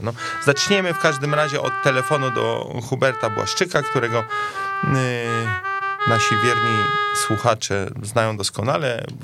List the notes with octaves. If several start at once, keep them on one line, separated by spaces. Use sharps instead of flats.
E4
F#4
G4
G#4
G4
A4
A4
A4
G#4
G4
G#4
F#4
G4
G4
G#4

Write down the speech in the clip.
No, zaczniemy w każdym razie od telefonu do Huberta Błaszczyka, którego. Yy, nasi wierni słuchacze znają doskonale.